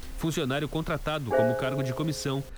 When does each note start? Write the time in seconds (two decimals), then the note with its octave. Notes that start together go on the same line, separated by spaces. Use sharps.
1.31 D4 G#4 C5 E5